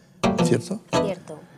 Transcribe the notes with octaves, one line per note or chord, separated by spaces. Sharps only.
A2 G3 A#3 F#4 F5 G5
B2 F3 A#3
E2 D4 E4 B4 D#5 B5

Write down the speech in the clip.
¿cierto? Cierto.